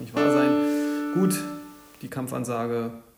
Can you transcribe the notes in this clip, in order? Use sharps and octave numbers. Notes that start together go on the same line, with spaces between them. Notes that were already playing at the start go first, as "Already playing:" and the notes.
D4 A4